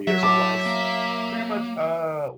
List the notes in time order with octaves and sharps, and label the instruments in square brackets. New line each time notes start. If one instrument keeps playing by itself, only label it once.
[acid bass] F#3 [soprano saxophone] E5
[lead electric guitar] A2 A5 [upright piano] D6
[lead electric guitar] A#3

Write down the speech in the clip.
years of life? Pretty much uh